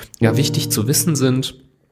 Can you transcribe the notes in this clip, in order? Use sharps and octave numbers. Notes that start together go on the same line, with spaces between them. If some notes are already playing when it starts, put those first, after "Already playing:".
A#2 D#3 D4 A#4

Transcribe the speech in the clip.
ja wichtig zu wissen sind.